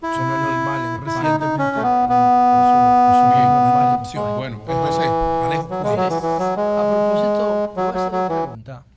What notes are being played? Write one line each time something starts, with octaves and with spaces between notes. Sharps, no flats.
E4
E4
D#4
D#4
C#4
A3
B3
B3
G#3
E3
F#3
G#3
F#3
E3
E3
F#3
G#3
F#3
F#3
F#3
E3